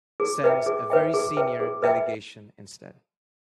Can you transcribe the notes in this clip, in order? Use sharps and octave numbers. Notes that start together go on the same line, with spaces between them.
G#4
B4 E5 G5
G#4
B4 E5 G5
G#4
B4 E5 G5
G#4
B4 E5 G5